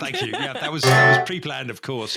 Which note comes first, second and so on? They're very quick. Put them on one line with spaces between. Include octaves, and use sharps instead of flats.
C3 F#3 A3